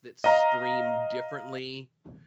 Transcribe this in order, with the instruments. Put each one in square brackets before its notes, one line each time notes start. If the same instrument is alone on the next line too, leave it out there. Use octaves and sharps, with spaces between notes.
[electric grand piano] D#5 F5 A#5